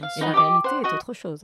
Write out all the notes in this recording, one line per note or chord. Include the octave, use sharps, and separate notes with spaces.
F5
D#4 B4 D#5 F#5
G4 D#5 D6
C5 F#5
F#4 D#5 C#6